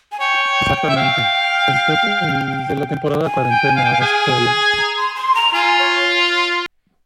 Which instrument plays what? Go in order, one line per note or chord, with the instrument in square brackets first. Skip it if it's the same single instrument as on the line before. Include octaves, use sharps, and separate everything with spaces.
[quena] G#5
[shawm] C#5 [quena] G5
[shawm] E5
F5
[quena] G#5
[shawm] G5
F5
G5
F5
G#4
[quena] A#5
C6
C6
A#5
[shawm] F4 [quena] G#5
[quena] C#5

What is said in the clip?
Exactamente. El, te- el de la temporada cuarentena ahora se va a llamar. Temporada cuarentena.